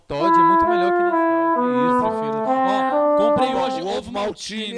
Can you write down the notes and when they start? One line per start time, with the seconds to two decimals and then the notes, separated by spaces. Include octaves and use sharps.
0.21 E4
0.66 F4
1.11 E4
1.56 B3
2.02 A3
2.47 C4
2.92 D4
3.37 C4